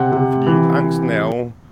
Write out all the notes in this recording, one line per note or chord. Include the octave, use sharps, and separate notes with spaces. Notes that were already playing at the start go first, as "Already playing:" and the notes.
Already playing: C3 F#5
C3
E3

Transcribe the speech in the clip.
Fordi angsten er jo,